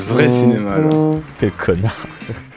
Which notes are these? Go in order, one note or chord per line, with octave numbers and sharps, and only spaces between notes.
B2
D#3